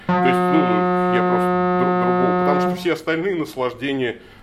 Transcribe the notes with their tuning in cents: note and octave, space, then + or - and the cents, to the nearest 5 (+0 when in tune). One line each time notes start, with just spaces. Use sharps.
F#3 -45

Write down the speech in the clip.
То есть, ну, я просто др- другого, потому что все остальные наслаждения